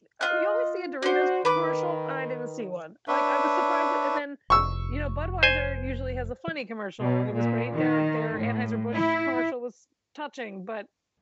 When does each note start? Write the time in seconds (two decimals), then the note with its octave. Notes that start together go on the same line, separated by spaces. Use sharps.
0.21 F4 D#5 F#6
1.02 D4 F#4 C5
1.45 D#3 B4 D6
3.08 D4 B4 C#5 E5
4.50 F1 C#6 E6
5.43 C5 G#5
7.00 B2
7.36 A#2
7.73 D#3
8.37 A2
8.94 E4